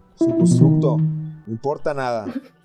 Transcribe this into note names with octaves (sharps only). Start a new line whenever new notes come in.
E4
E4
F3
B2
D#3